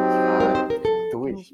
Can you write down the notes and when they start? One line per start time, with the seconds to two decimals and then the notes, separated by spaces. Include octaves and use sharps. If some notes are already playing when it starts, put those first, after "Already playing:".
Already playing: F#3 C4 D#4 G4
0.40 A#4
0.55 C5
0.70 A#4
0.85 A4